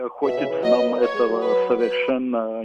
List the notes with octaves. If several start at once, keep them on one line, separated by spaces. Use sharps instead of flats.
B2 E5
C#3
E3
F#3 D#5
B3
A#3
C#5
G#3
F#3
B4
B4